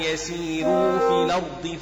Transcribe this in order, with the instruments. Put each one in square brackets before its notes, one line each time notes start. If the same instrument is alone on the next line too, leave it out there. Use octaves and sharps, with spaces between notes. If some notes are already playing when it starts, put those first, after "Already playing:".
[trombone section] C4 [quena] D#5
[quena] A#4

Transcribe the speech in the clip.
يسيروا في الأرض